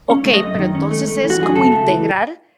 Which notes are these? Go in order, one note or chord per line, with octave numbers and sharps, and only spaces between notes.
C#4
A3
D#5
F#2
D#3
C#4
A3
A3
E3
F#4
F#2 G#4
C#3 A4
A3
E3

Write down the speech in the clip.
Ok, pero entonces es como integrar